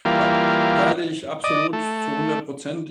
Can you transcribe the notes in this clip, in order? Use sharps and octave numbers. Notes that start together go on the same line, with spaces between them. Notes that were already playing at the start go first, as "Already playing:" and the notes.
E3 G3 A#3 F4
D5 D#5
A3